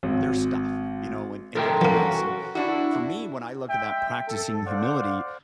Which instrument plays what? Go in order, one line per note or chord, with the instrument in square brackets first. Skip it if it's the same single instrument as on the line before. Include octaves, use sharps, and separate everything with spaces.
[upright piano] G#1
[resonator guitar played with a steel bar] C3 F3 [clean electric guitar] A4 A#4 G5
[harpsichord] E3 A#3 [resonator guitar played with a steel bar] C#4 [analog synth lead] F#4
[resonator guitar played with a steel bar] D4 F#4 [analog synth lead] E4
[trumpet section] G#3 E5 G5
A4
C5 D5 F5 F#5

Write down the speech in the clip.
their stuff, you know, and, and everything else. And for me, when I look at that practicing humility,